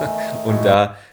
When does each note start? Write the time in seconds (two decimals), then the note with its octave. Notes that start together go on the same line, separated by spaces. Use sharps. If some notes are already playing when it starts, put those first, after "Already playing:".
Already playing: E2 D#3 A3 D#4 E5 G#5
0.48 A2 G#3 D#4 F#4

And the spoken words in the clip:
und da